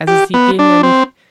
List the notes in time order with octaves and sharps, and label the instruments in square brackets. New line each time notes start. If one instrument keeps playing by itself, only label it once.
[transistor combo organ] G4
B3
D4
C4